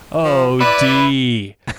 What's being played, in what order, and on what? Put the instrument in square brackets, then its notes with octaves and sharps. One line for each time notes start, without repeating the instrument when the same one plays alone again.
[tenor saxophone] F3
[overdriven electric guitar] E4 [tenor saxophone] B4 [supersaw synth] D5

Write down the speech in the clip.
Oh, D.